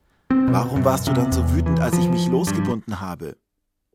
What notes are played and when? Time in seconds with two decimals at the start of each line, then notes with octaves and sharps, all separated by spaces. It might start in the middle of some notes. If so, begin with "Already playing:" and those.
0.30 C4
0.48 B2
0.76 F#2
1.07 C3
1.32 E2
1.66 E3
1.93 F3
2.47 G2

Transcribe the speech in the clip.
Warum warst du dann so wütend, als ich mich losgebunden habe?